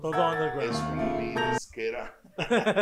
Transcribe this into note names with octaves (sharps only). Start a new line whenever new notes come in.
A#4 F#5 E6 G#6
A6
D#2 F5
C#3 A3 F4
B2 A4 A#4 G6 A#6 F7